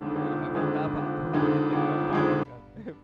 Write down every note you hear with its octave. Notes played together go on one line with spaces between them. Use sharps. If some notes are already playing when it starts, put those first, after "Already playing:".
Already playing: G1 F2 D3 G#3 D#4
G1
F2 D3 G#3 D#4
G1
F2 D3 G#3 D#4
G1
F2 D3 G#3 D#4